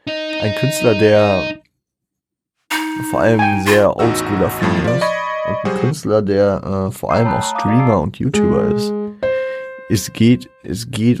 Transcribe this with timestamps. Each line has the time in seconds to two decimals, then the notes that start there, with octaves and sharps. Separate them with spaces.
0.07 D#4 D#5
2.71 D#4
3.39 G5 G#5
3.66 F4
3.99 A1 E2 D#4 F#4 E6
4.61 F2 A2 F3 A6
4.84 F3 D5
5.01 D5 D#5 B5 C#6 G#6
5.65 F#3 G3 F#4 G#4 C5
7.10 G5 A#5 C#6 E6 G6 C7
7.25 C#5 A5 B5 D#6 F#6
7.40 A3 A#5 C#6
7.55 F5 A#5 D6 D#6
7.67 F#4 G#4 D5 D#5 F5 C#6
7.79 D#5 A5 E6 C7 D7
8.34 G#3
9.23 C5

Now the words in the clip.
ein Künstler, der vor allem sehr oldschool-affin ist und ein Künstler, der äh, vor allem auch Streamer und YouTuber ist. Es geht, es geht